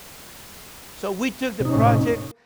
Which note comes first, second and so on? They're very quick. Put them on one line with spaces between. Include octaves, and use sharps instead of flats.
C3 D#4 C#4 A2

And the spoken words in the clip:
So we took the project